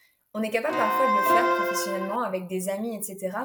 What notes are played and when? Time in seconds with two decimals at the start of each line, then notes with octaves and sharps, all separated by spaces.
0.69 D#4 F#4 C5
1.26 F4 E5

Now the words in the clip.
on est capable parfois de le faire professionnellement avec des amis, etc.